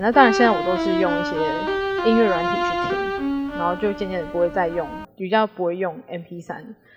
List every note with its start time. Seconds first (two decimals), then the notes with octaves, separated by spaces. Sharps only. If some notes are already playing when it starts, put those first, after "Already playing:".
0.15 G4
0.46 F4
0.76 E4
1.07 D4
1.37 D#4
1.67 G4
1.98 F4
2.90 G4
3.20 C#4
3.51 D4
3.81 D4
4.73 D#4